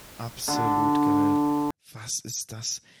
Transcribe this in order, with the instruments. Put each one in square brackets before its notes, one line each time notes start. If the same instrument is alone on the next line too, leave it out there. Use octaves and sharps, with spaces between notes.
[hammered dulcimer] D3